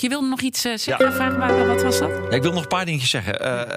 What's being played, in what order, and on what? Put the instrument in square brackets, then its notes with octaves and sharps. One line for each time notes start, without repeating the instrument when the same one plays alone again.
[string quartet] F#2 [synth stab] C4 [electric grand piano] E6 F6
[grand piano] G4 [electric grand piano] B4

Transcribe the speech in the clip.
Je wilde nog iets eh, zeggen, Ja. vragen. Wa- Wat was dat? Ja, ik wil nog een paar dingetjes zeggen.